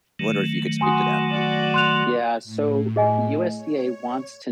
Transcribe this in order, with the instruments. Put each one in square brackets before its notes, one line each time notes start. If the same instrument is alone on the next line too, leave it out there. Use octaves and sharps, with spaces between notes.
[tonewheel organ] D#3 F#3 A3
[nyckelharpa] F#4 [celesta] G#5 C6 D#6
[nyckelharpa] F#4 D5
[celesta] C6 F#6 F7
[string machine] A2
[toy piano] G#4 D#5 G#5
[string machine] C#5